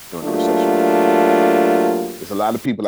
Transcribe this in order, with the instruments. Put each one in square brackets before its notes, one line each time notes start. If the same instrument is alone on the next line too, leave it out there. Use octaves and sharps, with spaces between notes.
[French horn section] F#3 A3 A#3 D4 F4 G4